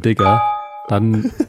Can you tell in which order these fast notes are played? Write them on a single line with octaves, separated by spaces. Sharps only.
D#6 D5 G#5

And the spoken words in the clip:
Digger, dann